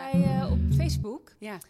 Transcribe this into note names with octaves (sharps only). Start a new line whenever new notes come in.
F3
C#3 F#3
D#2
C#3